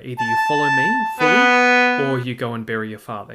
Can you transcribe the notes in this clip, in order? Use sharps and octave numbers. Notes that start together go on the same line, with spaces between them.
A5
B3